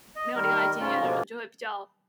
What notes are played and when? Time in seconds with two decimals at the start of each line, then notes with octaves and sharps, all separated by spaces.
0.16 D#5
0.35 D#3 G3 A#4
0.80 G#2 C#3 C#4 F4
1.01 B2 D3 F3 G#3 A#3